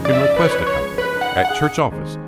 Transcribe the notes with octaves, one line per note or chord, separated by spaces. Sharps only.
D5
E5
D5
B4
C#5
B4
C#5
B4
F#5
F#5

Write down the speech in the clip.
can request a copy at church office